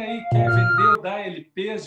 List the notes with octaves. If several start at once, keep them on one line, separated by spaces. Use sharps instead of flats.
F5
A#2
F6
D#6